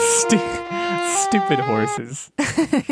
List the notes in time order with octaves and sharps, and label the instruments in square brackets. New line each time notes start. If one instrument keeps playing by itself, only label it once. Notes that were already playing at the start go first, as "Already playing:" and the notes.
Already playing: [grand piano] A#4
[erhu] F4
F4
G4
G#4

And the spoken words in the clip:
Stu- stupid horses.